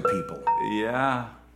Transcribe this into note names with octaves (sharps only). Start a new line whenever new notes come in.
B4
A#5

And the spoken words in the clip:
people. Yeah.